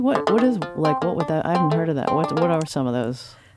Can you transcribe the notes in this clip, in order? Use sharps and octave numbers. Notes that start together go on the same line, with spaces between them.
D3
D3
D#3
F3
C4
A#3
D4
C4
A3
C4
D4
A#3
C4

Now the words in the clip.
What what is like what would that I haven't heard of that. What what are some of those?